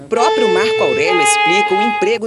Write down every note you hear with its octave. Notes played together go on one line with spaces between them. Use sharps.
A4
G#4
G#4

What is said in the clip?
próprio Marco Aurélio explica o emprego